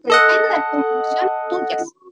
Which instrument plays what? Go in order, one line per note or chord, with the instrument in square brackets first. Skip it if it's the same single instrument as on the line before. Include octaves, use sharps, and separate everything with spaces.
[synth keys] A4 D#5 F#5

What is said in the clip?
que depende de las contribuciones tuyas.